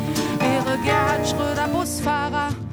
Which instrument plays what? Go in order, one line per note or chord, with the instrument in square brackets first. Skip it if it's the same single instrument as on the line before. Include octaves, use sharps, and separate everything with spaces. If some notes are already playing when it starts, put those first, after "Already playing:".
[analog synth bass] D#4
[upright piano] E2 D#7 [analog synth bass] A#2 [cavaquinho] D5 G5 B5
[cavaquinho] A#5
[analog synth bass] D3 [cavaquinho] G#4 D#5 D#6
[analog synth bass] D4 [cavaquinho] E5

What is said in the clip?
Wäre Gerhard Schröder Busfahrer,